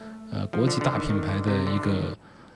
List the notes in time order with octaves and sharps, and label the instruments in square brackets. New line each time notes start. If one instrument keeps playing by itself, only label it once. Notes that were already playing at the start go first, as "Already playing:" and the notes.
Already playing: [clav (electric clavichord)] A3
F3
D3
D3
D#3
D#3
D3
C3
D3
D#3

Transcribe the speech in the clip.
呃，国际大品牌的一个